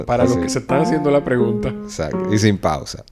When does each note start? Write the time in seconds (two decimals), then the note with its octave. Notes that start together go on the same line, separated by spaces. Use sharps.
0.21 C4
0.69 F3
1.39 G#3
2.13 F#3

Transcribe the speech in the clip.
Eh, para los que se están haciendo la pregunta. Exacto. Y sin pausa.